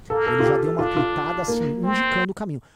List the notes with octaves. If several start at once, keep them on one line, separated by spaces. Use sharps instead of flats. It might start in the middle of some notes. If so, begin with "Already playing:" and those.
A#3 A4
A4
F4
G4
D4 F4
F4
A#3
C4